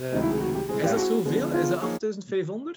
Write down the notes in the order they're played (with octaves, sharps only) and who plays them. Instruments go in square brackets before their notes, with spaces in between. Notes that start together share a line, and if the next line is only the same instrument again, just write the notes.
[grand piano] C#2 C3 D#3 F#3 A3 [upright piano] D#4
[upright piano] E4
G#4
F#4
G4
[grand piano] G#3 C4 E4 [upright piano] G#4
[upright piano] G4
F#4
[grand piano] D3 F3 G#3 B3
[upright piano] F4
[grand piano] F3 A#3 D#4 G#4 C#5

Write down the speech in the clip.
Uh, is ja. dat zoveel? Is dat 8500?